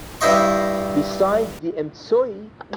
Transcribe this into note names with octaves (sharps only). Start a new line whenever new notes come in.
G2 E4 C5 D#5 C#6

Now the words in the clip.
Besides the Emtsoi,